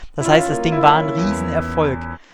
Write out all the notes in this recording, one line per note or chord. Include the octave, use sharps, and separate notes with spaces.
E4
C#4 F4
A#3
A#3 E4
C#4
E2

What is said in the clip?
Das heißt, das Ding war ein Riesenerfolg.